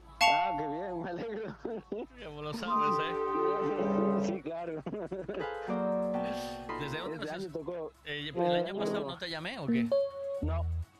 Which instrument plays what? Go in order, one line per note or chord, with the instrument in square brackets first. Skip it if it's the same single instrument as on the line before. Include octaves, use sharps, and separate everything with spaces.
[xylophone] F5 A5 C#6 C#7 E7 F7
[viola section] D3 G4 A4 [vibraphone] C6 D#6
[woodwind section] E2 C#3 G3
[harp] G#4 A4 B4 C5 F5 G#5
F#3 A#3 C5 D5
B2 G5 A5
D#4 F4 A4 B5 C6 D#6
[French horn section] F3
C3 E3 G#3
[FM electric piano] A#3
C#5
E2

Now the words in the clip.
Ah, qué bien, me alegro. Como lo sabes, ¿eh? Sí, claro. ¿Desde dónde Este año tocó. Eh, ¿El Este año año pasado tocó. no te llamé o qué? No,